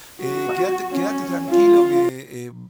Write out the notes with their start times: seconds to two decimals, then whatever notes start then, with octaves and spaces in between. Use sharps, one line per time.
0.22 F#4
0.92 C#4
1.51 F4